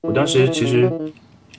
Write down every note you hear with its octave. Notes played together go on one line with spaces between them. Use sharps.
E3
F#3
E3
D#3
C#3
D#3
F#3
E3
D#3